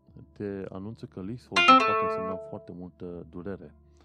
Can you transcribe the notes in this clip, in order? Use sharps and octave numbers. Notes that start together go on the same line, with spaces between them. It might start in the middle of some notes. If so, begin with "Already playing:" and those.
F4
C4
A3